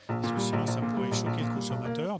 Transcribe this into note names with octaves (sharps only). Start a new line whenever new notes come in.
A#1
A#2
G3
A#1
A#1
A#2
G3
A#1
A#1
A#2
G3
B1
A#3